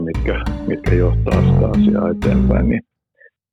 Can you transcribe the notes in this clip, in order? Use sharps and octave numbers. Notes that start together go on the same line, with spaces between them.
A#1
D4
A1
F1 F#3
G#3
B1 G3